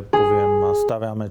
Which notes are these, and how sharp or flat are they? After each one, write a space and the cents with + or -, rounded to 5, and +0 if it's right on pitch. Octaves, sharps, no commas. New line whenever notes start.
G#4 +0